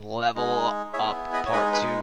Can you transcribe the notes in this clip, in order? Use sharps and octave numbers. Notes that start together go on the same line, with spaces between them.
G#3 D#4 G#4
B3 E4 G#4 C#5 E5
B4 D#5
C#5
G#3 D#4 G#4 B4 D#5
G#4 B4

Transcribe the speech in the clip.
Level Up Part 2